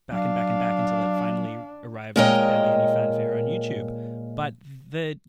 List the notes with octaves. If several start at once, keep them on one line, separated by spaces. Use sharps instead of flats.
F#3 D4 F5
A#2 G#3 A#4 C#5 D#5 G5